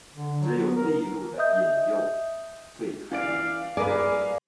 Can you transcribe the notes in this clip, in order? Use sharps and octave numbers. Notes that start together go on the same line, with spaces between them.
D3
F#3
B3
A#4
D#5 E5 D#6 G6
E3 D5 F5 D7
G#4 A#4 B4 D5 F5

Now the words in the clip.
只有利禄的引诱最害人。